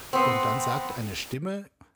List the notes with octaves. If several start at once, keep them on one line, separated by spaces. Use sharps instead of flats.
B3 C4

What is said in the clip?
und dann sagt eine Stimme,